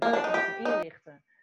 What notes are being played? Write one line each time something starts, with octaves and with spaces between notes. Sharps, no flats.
A#3
D4
D#4
G4
D#4